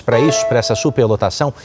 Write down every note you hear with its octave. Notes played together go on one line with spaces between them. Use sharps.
A4 C#5
E5